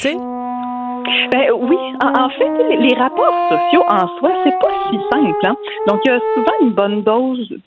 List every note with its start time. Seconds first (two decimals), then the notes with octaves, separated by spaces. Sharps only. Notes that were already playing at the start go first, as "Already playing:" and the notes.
0.11 B3
1.62 C4
2.00 C#4
2.38 D#4
3.13 F4
4.26 F#4
4.64 G4
5.01 G#4
5.77 A4
6.15 A4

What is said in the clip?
sais. Ben oui, en, fait, les, rapports sociaux en soi, c'est pas si simple. Hein? Donc, il y a souvent une bonne dose